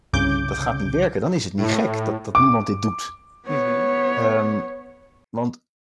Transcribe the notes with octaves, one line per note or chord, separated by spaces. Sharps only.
G1 C2 C#3 D6 G6
A2
D6
B3 C#5